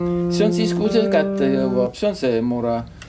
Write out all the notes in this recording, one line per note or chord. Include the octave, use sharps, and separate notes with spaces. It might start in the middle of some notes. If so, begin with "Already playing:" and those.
Already playing: F3
G3